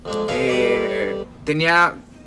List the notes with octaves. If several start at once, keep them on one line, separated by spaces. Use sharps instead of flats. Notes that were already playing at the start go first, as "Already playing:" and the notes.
F2 G#3 D4
G#4 A4 B4 C#5 D#5 F5
G3 A4 B4 D5 D#5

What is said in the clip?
eh, tenía